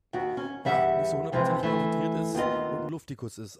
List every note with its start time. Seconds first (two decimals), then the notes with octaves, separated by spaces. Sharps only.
0.13 D#2 F#4
0.37 C#4
0.65 E2 G3 E5 F#5
1.32 C3 E3 F3 G#3
1.63 E3 A3
2.34 D#2 B3 F4 D#5